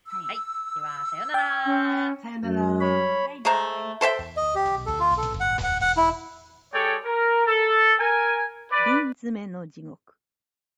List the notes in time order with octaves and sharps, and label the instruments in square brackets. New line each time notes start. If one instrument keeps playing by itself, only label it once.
[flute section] E6
[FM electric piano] G5
[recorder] C#4
[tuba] F#2
[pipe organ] C#5 B5
[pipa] G#3 A3 C5 A#5
A4 C5 E5 G5
[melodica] D#5
G4
A4
F4
A4
F#5
F#5
F#5
E4
[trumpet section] G#3 G4 A4 C#5 D5 G5
A#4
A4
A#4 G#5
B4 D5